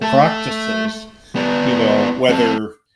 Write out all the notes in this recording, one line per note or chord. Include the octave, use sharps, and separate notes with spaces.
A3 A4
B3 D4
C4 A4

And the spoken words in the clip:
practices, you know, whether